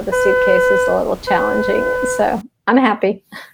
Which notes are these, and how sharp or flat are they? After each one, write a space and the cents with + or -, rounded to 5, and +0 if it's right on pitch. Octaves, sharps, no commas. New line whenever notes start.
B4 +30
B4 +30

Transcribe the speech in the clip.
of the suitcase is a little challenging. So I'm happy.